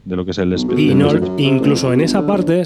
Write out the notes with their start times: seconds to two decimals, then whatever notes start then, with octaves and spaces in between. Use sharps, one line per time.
0.54 B1
0.68 B2
0.91 F2
1.06 D2
1.22 F#2
1.44 C3
1.60 A1
1.73 F2
1.88 B2
2.02 G1
2.17 D3
2.32 A#1